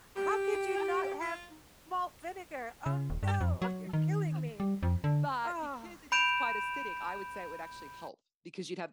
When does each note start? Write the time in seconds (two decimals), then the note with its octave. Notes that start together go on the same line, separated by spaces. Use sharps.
0.16 G4
1.20 F4
2.86 C#3
3.10 D#1
3.23 G2
3.41 F2
3.62 F#3
3.93 D#3
4.60 G3
4.83 F2
5.04 D3
6.12 B5 G6 D7 E7 F7